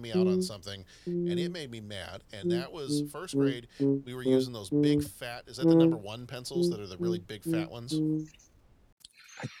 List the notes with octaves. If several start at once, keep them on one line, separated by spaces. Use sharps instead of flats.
F#3
F3
F3
D3
C#3
C#3
C3
D3
E3
F3
F3
E3
D#3